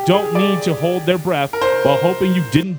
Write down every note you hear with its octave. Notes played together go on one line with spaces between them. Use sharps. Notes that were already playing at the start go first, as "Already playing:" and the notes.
Already playing: G4
G#4
D5
A#4
C5